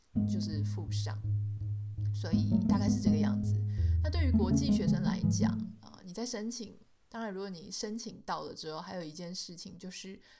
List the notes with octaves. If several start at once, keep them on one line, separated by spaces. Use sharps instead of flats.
G#2 G#3 B3
G#2
G#2
G#2
G#2
G#2
G#2 G#3 B3
F#3 A3
A3
G#2 G#3 B3
G#3 B3
G#2 G#3 B3
G#2
E2
E2
A3
B3
C#3 A3 C#4
G#3 B3
C#3 E3 G#3
F#3 A3
G#2 E3 G#3
F#3 A3